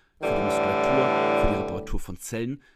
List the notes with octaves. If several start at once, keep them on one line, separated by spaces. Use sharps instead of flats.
A2 D3 E3 G3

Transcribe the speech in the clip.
für die Muskulatur, für die Reparatur von Zellen.